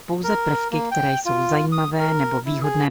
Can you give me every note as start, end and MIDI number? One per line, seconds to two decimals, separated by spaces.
0.24 0.68 70
0.72 0.89 58
0.91 1.19 79
1.26 1.65 65
1.72 1.90 87
1.99 2.39 70
2.45 2.60 64
2.63 2.85 68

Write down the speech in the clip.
pouze prvky, které jsou zajímavé nebo výhodné